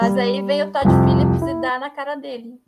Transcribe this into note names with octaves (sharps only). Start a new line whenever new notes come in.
G3
C2 F2 C3
E4